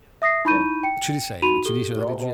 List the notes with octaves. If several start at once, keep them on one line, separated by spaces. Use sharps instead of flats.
E5 D#6 A#6 C7
D#4 E4 B5 C#6 G6 D#7
G5 C#7
D#4 F#4 B5 D#7 F7
G4 A4 G7